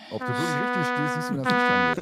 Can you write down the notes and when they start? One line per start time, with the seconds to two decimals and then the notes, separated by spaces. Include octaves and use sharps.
0.22 B3
1.46 B3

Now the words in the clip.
Ob du wirklich richtig stehst, siehst du, wenn das Licht angeht.